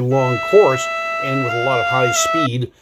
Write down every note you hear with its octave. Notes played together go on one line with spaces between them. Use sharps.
E5
F5
E5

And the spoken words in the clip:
long course and with a lot of high speed,